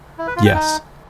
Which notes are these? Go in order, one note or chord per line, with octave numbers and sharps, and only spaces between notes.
E4
B4
F4
G5
D#4